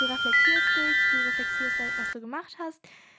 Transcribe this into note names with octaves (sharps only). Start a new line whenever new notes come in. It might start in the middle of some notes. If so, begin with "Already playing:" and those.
Already playing: F6
B6
A6
G6
A6